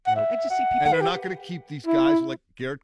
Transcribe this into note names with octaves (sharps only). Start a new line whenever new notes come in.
F#5
E5
F#5
F#5
B4
G4
E4